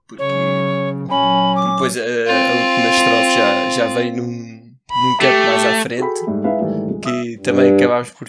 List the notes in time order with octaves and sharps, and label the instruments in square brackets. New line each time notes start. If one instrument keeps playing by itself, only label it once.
[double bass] C#3 F#3 [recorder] C#5
[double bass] A#2 F#3 [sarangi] C#4 [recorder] B5
[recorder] D6
[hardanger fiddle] C4 F4
[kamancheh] B5
[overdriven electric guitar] A3 [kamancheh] G4
[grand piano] F#4 G#4 A4 G5 B5
G#2 G3 A3
G#3 D#4 E4 B4 E5 F5
G#2 D#3 E3 G3 A3
D#1 G#3
E5 D#6 E6
[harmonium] G2